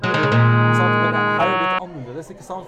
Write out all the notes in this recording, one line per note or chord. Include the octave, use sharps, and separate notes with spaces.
F#3 G#3
D#3
C#3
A#2 D#3
G#3
F#3